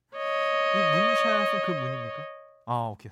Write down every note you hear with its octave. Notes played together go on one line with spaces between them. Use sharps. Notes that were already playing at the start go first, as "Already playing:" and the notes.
C#5 D#5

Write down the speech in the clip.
이 문샷은 그 문입니까? 아, 오케이.